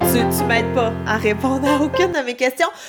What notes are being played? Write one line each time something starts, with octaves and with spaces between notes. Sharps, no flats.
F2 C3 F3 C4 F4
G4
G#4
A#4
C5
C5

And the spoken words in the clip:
Tu, tu m'aides pas à répondre à aucune de mes questions.